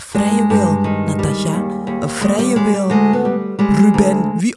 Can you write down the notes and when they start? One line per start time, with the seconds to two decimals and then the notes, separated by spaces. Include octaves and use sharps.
0.14 G2 G#3
0.50 G2
0.84 D#3
1.19 G3
1.53 D#2
1.87 D#2
2.21 D#2 G#3
2.39 G3
2.56 G3 G#3
2.74 G3
2.90 D2 G#3
3.13 B3
3.25 G3
3.59 G3 G#3
3.94 D2